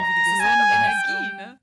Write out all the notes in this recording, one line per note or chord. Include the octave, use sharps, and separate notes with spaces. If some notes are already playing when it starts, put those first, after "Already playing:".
Already playing: A#5
G#5
G5